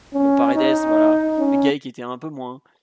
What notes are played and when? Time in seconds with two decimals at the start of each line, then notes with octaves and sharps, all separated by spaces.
0.14 C#4
0.55 D#4
1.39 C#4